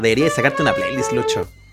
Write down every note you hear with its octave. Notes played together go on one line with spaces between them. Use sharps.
D5
C#5
A4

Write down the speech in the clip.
Debería sacarte una playlist, Lucho.